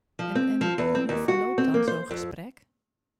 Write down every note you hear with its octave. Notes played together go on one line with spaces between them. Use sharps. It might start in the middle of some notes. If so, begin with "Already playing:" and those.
F3
C4
F3
E2
C4
D#2
F#4
C4
A#3
C5
F2